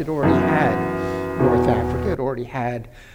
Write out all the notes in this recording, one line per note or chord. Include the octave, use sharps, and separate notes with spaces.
F#2 E3 B3 F#4
E2 B2 B3 F#4